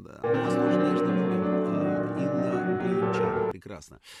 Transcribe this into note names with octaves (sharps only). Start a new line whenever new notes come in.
A#2 A#3
C4
F#3 D4
F#4
F#3 D4
C4
F#3
A#3
F#3 A3
A3
F#3
D4
F#3 C4
D4
D#3 D#4
F#4
A#2 D#4
F#3 D4
C3 D#4
F#4
F#3
F#4
F#3 G4
G4
A#2 A4
A#4
A2 A4